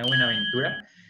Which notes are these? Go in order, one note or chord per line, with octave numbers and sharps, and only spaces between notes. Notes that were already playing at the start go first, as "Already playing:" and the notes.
G#6 F#7 G7